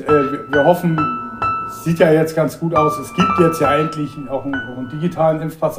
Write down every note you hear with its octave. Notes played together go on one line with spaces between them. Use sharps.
E6
F#6
E6
E6
D6
E6
D6
E6
E6
F#6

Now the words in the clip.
Äh, wir, wir, hoffen, es sieht ja jetzt ganz gut aus. Es gibt jetzt ja endlich auch einen, auch einen digitalen Impfpass.